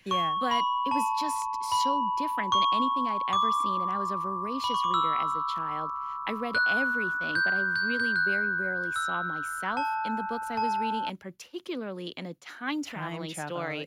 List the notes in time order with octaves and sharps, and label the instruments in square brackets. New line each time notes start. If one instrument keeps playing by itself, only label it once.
[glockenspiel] C#6
B5
A5
B5
C#6
D6
B5
C#6
D6
E6
F#6
G6
G6
G6
F#6
E6
A5
A5